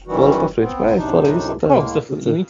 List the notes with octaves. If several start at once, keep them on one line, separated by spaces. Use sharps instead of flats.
F#2 D#3 E3 G3 F#4
B3 C4
F#2 A2 C3 D4 D#4
A2 G#3 A#3